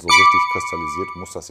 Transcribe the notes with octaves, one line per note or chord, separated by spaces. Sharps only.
B5 D6 C#7